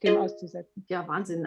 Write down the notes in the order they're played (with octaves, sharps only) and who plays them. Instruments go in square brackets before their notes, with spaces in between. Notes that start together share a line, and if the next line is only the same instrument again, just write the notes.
[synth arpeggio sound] F4 G#4 D#5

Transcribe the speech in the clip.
dem auszusetzen. Ja, Wahnsinn.